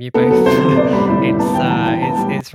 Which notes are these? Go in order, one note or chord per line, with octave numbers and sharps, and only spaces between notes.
B3 A4
F#3 A4
C3 C5
C3
B3 D5
G3 B5
A2
A2
B3 A5
E3 G5
A2 A5
A2 G5
B3 A5
G3